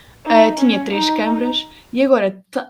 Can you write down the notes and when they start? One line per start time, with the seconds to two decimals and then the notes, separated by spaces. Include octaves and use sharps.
0.25 D#4
0.58 C#4
0.91 D#4